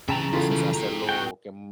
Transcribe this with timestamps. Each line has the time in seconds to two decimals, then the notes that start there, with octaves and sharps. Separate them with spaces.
0.09 C#3 E3 E5 G5 A5 A#5
0.32 E2 E4 F4 A4
0.52 E3 G3
0.74 C4 A#5
1.09 F#4 G5